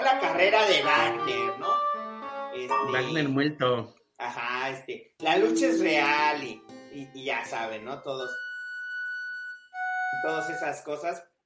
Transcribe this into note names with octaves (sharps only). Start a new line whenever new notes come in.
C#4
A2
G#4
G#4
D4
A#2
G4
D5
A3
C#4
G#4 C#5 E5 A#5 C#6 D6
E3
A3
D#3
G4
C4
C5
F#6
F#5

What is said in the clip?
la carrera de Wagner, ¿no? Este, Wagner muerto. Ajá, este, la lucha es real y, y- y ya saben, ¿no? Todos, todas esas cosas